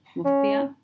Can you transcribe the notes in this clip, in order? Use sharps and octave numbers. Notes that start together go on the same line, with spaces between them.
C#4